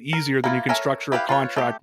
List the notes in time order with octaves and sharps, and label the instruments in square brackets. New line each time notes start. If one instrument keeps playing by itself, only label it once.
[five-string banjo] A#4
A#3 E4 F4
A4 A#4 C#5 E5 G#5
E4 G4 B4 F5
F4 B4 C#5
A3 G4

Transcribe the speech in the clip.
easier than you can structure a contract